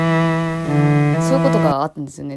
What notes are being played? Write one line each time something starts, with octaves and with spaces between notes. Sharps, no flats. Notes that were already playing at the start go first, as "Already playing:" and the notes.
Already playing: E3
D3
E3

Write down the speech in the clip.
うん。そういうことがあったんですよね。